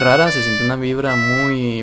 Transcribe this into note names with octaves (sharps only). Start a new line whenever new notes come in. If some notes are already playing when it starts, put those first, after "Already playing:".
Already playing: F#5
D5
E5